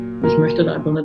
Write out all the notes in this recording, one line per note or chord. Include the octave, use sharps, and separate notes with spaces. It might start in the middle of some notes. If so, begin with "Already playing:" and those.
Already playing: A#2 F#3 A#3
A#2 F#3 A#3 A#4